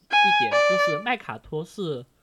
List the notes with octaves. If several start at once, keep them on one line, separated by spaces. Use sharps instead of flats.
G#5
D5